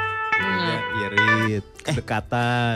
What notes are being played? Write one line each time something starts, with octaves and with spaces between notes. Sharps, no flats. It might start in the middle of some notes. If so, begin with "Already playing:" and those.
Already playing: A4
A4
B4
B4
D5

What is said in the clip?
Jadinya Ngap. irit, kedekatan.